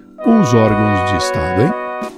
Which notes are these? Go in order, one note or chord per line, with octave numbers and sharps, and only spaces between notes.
B3 F#4 D#5
D#5
C#5
D#5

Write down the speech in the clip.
ou os órgãos de Estado, hein?